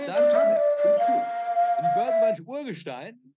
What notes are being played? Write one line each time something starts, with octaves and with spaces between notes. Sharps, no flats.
D5
E5
D5
D5
F5
F5
F5
E5